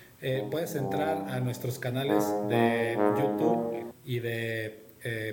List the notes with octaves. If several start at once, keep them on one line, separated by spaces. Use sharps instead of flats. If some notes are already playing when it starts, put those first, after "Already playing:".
G#2
G2
G#2
A#2
G#2
A#2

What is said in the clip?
Eh, puedes entrar a nuestros canales de YouTube y de